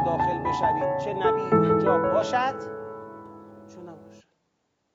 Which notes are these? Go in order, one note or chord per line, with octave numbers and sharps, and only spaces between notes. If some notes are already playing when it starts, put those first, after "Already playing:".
Already playing: E2 C#3 G#5 A5
A5
B5
A5
C#5
A4
G#2 E3 A4
A4
B4
C#5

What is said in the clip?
داخل بشوید. چه نبی اونجا باشد؟ چه نباشد.